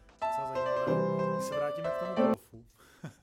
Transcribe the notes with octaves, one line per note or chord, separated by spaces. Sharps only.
E5 A5
C5
D5
C5
C3 E3 G3 C5
C5
D5
C5 E5
E5
A3 C4 D5 G5